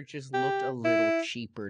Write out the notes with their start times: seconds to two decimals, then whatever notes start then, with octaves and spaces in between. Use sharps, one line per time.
0.33 G4
0.85 E4